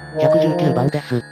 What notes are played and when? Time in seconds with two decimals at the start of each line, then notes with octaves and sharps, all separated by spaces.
0.14 D#3
0.45 F3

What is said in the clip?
119番です。